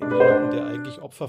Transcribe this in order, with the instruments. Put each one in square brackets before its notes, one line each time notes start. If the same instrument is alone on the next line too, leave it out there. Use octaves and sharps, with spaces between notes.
[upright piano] D4
B4
C5
D4